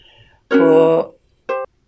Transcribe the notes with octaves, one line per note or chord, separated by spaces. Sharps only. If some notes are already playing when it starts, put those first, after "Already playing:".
C#4 F#4 A#4 C#5
G4 C5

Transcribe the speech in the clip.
Og